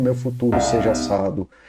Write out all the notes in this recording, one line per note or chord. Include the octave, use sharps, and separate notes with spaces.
B2
C2 F5 G#5
B3 D#4 G4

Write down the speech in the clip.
meu futuro seja assado,